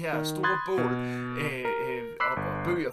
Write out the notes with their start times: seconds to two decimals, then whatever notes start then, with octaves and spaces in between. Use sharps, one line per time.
0.13 D#3
0.43 B5 C6 D#6 F#6 G#6 A6
0.78 B2
1.65 A#4
2.20 B5 D6 E6 F#6 B6 C7
2.36 G1